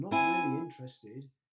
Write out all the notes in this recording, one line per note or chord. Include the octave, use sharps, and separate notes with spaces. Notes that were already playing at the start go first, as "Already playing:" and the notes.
C4 E4 G#5